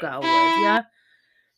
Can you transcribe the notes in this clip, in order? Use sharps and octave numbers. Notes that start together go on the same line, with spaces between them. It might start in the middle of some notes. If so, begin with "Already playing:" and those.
E4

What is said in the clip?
girl would, yeah?